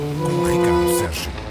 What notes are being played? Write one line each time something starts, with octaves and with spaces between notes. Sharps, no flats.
F3 B4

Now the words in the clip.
Com Ricardo Sérgio.